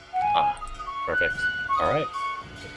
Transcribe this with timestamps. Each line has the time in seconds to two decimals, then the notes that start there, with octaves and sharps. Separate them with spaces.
0.13 F#5
0.22 G#5
0.61 D#6
0.87 C#6
1.12 F#6
1.37 F#6
1.69 C#6
1.76 D#6
2.14 C#6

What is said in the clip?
Ah, perfect. All right.